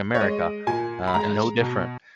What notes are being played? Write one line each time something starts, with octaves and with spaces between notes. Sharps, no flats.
C#5
G#3 D#5
A#2 G#5
B5
G#3 A#5
B2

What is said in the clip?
america uh, no different.